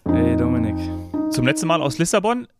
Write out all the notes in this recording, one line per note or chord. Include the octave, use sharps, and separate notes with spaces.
F2 D#4
D#4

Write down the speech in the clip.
Hey Dominik. Zum letzten Mal aus Lissabon.